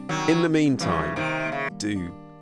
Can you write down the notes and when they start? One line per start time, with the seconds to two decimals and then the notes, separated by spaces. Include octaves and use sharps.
0.09 D#3 F#3
0.80 C#3 E3
1.16 C3 D#3
1.52 C#3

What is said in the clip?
In the meantime, do